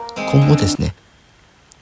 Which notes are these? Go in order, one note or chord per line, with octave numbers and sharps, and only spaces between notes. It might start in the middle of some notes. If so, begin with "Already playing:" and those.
Already playing: A#3
G#3 C4
D3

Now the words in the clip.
今後ですね、